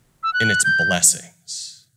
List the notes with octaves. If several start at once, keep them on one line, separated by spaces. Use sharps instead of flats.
E6
F#6
G6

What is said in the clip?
in its blessings.